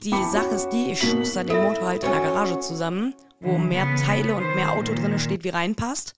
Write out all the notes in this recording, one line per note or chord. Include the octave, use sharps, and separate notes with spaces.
E2 G5 A5 B5 D6 C#7
C#4 F#4
D#2 B2 A#3 F#4 B6 F#7
E4 A4 E5
F#3 B3 C#4
D3 E3
C#3 B3
D#3 C5
A#2 D#3